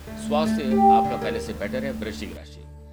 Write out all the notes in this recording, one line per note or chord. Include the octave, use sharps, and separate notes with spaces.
A3
A3
G4
D3
A#3
D2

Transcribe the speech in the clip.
स्वास्थ्य आपका पहले से बेटर है, वृश्चिक राशि।